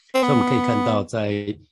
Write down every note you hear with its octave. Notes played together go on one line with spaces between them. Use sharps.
C4
B3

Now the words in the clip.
所以我们可以看到在。